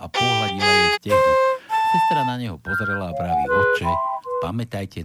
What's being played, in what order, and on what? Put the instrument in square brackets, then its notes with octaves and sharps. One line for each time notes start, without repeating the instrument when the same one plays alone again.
[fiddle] G4
G#4
[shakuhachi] C5
A5
[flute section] F6 G6
C#5 F5
F#5 G#5
G#4 B4 C6 F#6
E5 G5 B5 C6
B4 C6